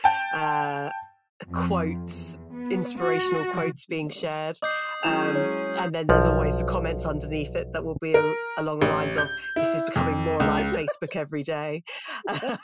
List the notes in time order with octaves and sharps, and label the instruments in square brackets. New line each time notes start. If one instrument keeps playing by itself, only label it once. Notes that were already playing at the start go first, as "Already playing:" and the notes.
[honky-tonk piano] G5 A5
[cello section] F2
E2
B3
F#4
[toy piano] D#5 D6 [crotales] D#6 G6 C7
[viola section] F#3 G#3 C#4 [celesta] E4 E7 F7
[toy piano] C#5
[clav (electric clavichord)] B1 F3
[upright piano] A#4
A1
G6
E4
F2
C#2